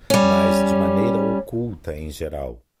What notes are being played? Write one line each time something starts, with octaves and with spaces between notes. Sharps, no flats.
G3 C#4